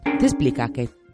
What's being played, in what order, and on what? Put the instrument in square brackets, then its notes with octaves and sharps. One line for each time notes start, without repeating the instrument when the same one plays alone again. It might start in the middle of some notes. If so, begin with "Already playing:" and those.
[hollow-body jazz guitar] C#4 D4 G#4 A#4 G5 A#5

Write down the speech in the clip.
te explica que